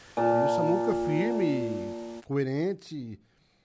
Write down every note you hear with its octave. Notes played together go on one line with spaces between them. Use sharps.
A#2 A5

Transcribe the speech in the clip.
E o Samuca firme, coerente,